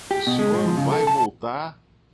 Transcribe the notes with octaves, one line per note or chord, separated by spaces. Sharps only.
G4
B2
G#3
G#2
F3
C#3
A4
A5